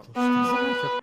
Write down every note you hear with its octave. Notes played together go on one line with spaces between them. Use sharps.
B3
B4